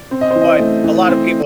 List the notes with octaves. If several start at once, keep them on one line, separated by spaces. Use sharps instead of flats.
C4
D#5
C5
E3
D#5
A3
E3
C4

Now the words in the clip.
but a lot of people